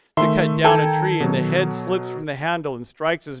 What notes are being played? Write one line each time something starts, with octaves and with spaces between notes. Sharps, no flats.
D#3 A3 E5 C6
A4 G5 A#5 G#6
B2 F#3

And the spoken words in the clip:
to cut down a tree, and the head slips from the handle and strikes his